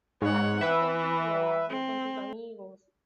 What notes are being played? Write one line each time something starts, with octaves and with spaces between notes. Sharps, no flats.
G#2 C#5 F#5
E3 B4 E5
C4